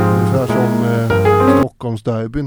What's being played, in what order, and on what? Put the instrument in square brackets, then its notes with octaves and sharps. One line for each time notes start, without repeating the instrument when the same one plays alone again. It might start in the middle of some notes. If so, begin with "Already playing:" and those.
Already playing: [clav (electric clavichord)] G#2 F3 C4 G4 [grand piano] G#4
[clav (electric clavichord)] A#2 G#3 E4 A#4
[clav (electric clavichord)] G2 F3 A#3 [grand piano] A#4
[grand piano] G#4
C4
C#4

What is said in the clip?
Ungefär som eh, Stockholmsderbyn